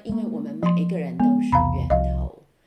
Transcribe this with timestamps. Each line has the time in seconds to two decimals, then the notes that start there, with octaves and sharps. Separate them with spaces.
0.09 G#3 A#3
0.63 F3 C6
1.20 G#3 B3
1.52 B1 E2 C3 F5 A#5 B5
1.90 C2 F3 D#5 F5